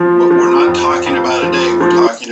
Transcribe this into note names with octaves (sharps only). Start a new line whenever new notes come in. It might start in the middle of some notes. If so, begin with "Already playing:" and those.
Already playing: F3
F3
F2
F2
F3
F3